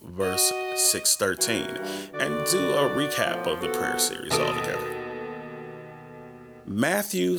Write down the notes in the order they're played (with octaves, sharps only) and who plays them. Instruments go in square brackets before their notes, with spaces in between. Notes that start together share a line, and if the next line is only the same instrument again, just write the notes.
[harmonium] F#4 [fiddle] D#5
[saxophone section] E3 A#3 F#4
[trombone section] G2
[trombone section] D3 D#3 [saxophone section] F#4 D5
[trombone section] B1 A2 B3 [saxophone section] F3
[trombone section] D#2 F3 B3 [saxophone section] F#4 A4
[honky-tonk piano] D#2 B2 A4 D#6 D7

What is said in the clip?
verse 613 and do a recap of the prayer series altogether. Matthew